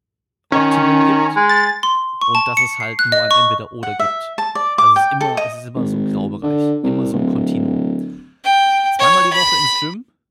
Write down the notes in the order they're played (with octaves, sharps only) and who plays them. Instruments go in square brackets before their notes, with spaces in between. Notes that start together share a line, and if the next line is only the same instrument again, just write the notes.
[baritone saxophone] D#3 [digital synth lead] C#4
[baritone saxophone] G#3
[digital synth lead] A6
[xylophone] C6
C#6
A5
C#7
C7
F#6
D#5
C#6
[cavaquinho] F#5
E5
A5
D5
D6
G5
A4
D#5
[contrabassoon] G#1
D3
C2
D1
[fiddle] G5
C#5
B5